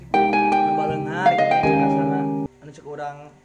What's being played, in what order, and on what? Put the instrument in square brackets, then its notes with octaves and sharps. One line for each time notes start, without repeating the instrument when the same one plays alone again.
[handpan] G#3 D#4 G4 A#4 [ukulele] G5
[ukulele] G#5
G5
[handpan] C#3 F3 C4
[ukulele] F5
D#5
G5
[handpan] D#3 G#3 C#4 G4 A#4 [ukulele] G#5